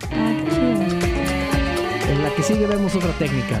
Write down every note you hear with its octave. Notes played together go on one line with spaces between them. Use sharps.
C#3 D#4
D3 E4
F3 F4
E3
C#4
G3
F#3
G#3
G3 C#4
F4
F#4
G4
G#4
C#5
D5
G#3
G3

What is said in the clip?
Ah, qué chido. En la que sigue vemos otra técnica.